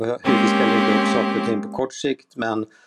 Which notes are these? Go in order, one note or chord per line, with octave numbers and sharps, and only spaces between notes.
G#3 A#3 C4 C#4 G4